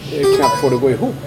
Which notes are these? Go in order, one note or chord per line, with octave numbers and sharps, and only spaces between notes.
G4
G#4
B4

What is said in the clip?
knappt får det att gå ihop.